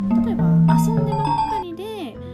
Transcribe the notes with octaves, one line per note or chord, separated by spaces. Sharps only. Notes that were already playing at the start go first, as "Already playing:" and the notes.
Already playing: G3
A#3
E3
A#3 A#5
D3
A5
D4 A#5
A5